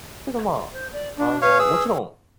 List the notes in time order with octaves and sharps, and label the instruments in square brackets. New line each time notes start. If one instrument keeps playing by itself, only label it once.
[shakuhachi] C5
D5
D4
[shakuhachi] B4 [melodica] C#5 F5
[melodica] G#4 E6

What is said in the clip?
けどまあ、あの、もちろ